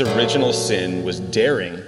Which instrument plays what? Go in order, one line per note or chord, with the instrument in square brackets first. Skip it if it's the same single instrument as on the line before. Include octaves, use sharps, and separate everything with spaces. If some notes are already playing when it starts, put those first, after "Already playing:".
[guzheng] A#2 F#3 A3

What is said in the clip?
original sin was daring